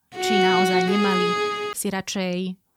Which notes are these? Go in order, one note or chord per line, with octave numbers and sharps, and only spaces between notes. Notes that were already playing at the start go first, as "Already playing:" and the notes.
F#4
G#4